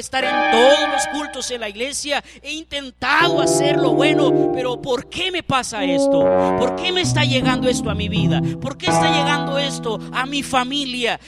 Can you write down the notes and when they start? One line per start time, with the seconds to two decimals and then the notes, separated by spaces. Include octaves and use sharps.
0.21 D#4 D5 G5 G#5
3.21 D3 E3 F4 G4
3.81 D#3
5.79 C#4
6.21 F#2
7.04 B2
7.41 D2 D#3 C4
7.87 F2
8.16 C3 E3
8.87 E3 B3